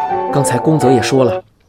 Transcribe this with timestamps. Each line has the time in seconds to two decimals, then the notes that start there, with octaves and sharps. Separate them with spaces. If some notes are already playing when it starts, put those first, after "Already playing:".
Already playing: F#5 A5
0.10 F#3 G5
0.28 C4
0.45 A#2
0.63 A#2
0.81 A#2 F#5
0.98 A#2
1.17 F#3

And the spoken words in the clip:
刚才宫泽也说了，